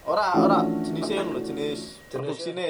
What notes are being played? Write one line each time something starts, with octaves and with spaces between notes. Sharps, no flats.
E3 F3 A3 C#4 D4 F#4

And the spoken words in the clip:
Ora, ora jenisnya ngono lho, jenis produksine,